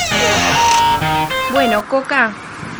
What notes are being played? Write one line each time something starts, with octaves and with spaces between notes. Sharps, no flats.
E2 G#3
F2
D3 A#5
D#3
C5
F5